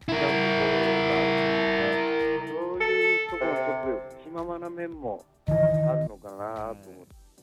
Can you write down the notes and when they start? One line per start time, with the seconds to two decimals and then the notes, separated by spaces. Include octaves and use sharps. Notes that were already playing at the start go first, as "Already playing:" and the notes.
0.08 E4 A#4
2.80 A4
3.40 C3
5.48 D#3 E3 D#5